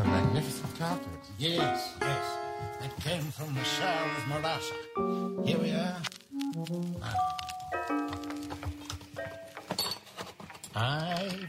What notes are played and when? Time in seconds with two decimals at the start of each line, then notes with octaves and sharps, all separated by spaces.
0.04 C#2 B2 G3
0.90 C#4
1.58 F4 D#5 F#5
2.01 F4 G#4 E5
3.56 D3 D#4
4.43 A#4
4.96 F#3 A#3 G4 D6
5.38 F#3 G#3 A#3
6.32 C#4
6.54 E3
6.68 F3
7.14 F#5 D6
7.72 F4 A#4 C#5 D#5 F5
7.89 D4 G#4 A#4 C#5
9.18 C#5 E5